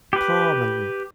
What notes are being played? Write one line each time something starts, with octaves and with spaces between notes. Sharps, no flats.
G4 B4